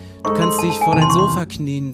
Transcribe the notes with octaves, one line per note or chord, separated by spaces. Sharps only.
G#3 D#4 A4 C5 C#6
C6
A5
A5
G#5
E2 C3 D#3 A5
C6
C#6
C6